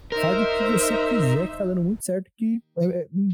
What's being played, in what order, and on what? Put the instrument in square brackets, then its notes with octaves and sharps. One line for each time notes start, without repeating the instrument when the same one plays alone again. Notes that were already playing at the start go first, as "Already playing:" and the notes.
[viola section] D#4 C5 E5 [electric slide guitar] A#4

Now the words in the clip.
Faz o que você quiser, que tá dando muito certo, que é,